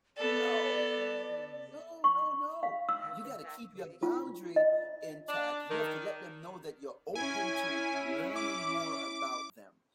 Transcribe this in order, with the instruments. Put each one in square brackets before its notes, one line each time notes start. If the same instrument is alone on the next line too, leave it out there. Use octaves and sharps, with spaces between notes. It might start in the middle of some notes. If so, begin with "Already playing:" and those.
[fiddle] B3 A4 [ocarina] D5
[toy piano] C#6
F5
E6
F4
D#5
[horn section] D4
D#3
[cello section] C#4 E4 [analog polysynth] G#5
[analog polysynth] D6